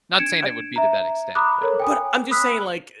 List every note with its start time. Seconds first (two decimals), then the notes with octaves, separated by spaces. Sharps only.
0.18 D4 G#6 C#7 D7 E7
0.76 E5 A#5
1.35 A#5 B5 D6 D#6 F#6
1.61 A4 A#4 C#5
1.80 G5 G#5 D#6
2.31 B5 D#6 E6 F#6 B6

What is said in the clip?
Not saying I- it would be to that extent, but but I'm just saying like